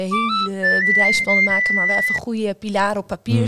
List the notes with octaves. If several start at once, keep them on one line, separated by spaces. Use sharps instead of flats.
D6
E6
A6
B6
C7
C7
B6